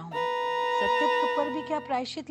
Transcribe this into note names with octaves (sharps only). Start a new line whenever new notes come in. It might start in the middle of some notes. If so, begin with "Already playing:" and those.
B4 A#5